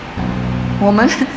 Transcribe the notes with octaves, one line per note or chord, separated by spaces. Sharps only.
B1 F2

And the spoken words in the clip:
我们